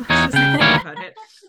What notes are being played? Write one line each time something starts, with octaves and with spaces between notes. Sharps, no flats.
E2 D#4 C#5
C#3 G5
D2 D#3 E3 G3 A#3 C#5